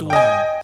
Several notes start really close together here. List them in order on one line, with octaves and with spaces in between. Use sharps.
G5 D#5 G#5